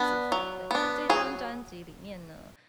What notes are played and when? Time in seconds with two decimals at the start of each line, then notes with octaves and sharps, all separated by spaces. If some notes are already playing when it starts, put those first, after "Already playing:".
Already playing: B3 D4
0.32 F#3
0.71 B3 D4
1.09 F#3 G#4